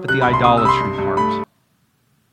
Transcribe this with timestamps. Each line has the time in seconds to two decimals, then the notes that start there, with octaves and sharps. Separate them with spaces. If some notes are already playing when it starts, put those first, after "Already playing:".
Already playing: F#3
0.08 C3 F#6
0.21 B5
0.27 C2
0.33 C6
0.44 C3 D#6
0.57 E6
0.63 C3 B5
0.69 C6
0.81 G2
0.99 G2
1.17 A3 B5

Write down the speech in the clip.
but the idolatry part.